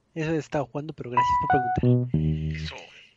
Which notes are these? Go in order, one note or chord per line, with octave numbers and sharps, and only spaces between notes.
B5
F#5
B2
D#2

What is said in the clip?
eso he estado jugando, pero gracias por preguntar. Eso.